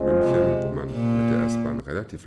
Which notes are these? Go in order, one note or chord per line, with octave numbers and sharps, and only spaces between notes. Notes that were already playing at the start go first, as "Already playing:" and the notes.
Already playing: G#3 C4 F4 C5 D#5
C3
A#2